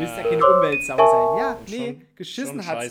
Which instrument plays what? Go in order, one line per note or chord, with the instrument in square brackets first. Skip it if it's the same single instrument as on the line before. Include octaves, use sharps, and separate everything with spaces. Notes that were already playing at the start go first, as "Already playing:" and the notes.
[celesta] A#4
C5 C#5 C6 D6 E6
D#7
A#4 E5 G#5 A5 C#6